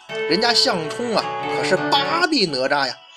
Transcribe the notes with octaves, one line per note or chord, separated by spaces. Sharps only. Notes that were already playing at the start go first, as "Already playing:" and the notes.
A3 A4
B2
A3
B2
A3
B2
F#3 G#4
D3 A4
G#4
D3
A3 D4
F#3
C#4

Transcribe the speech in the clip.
人家项冲啊，可是八臂哪吒呀，